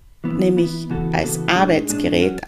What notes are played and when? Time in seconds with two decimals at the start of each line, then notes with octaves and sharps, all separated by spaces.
0.24 E3 B3 E4
0.56 E3 B3 E4
0.89 C#3 E3 B3 F#4 A4
1.22 C#3 E3 B3 F#4 A4
1.55 A2 G#3 D4 G#4
1.88 A2 G#3 D4 G#4
2.21 F#3 C#4 F#4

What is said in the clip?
nämlich als Arbeitsgerät